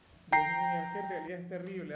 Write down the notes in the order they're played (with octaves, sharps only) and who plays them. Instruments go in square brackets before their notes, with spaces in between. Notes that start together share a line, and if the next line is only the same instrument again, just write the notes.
[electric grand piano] G5 A#5 C7